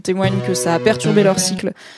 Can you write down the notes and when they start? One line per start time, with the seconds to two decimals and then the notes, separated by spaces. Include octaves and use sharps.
0.24 B2
1.04 D#3
1.25 F#3
1.37 F#3